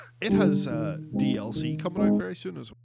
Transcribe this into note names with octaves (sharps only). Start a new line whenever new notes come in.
D3 G3
D#3
G#3 C4 D#4
D#3
G#3 C4 D#4